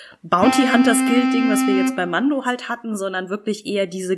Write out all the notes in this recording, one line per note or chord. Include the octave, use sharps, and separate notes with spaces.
C4 G5